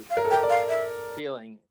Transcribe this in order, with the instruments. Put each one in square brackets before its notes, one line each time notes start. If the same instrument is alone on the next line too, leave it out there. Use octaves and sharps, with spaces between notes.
[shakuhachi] F5
[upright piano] A#4
A4
[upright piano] A#4 [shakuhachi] G5
[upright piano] D5
[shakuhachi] F5
E5